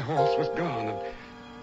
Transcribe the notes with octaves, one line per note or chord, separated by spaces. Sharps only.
G4 A#4 C5 F5 G#5